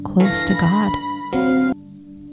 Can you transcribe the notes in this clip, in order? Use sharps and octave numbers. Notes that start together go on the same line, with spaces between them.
E3 A3 F5 A#6
B5
F#3 C4 C5 F5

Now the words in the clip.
close to God?